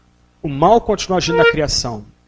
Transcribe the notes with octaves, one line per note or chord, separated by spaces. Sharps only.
A#4